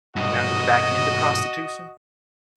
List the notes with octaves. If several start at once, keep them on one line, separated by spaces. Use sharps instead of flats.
B1 G2 F#4 D#5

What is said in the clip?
and now who's back into prostitution,